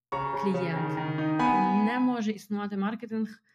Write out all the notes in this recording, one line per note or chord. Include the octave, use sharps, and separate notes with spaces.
C#3 A#5 C#6
C#3
C#3
D#3
D#3
D#4
B3 G#5 B5